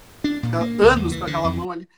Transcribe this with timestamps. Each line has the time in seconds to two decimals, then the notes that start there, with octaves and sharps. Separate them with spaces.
0.24 D4
0.43 A#2
0.61 A#3
0.83 C#2
0.96 E2
1.12 E3
1.27 D3
1.44 F2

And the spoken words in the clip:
fica anos com aquela mão ali.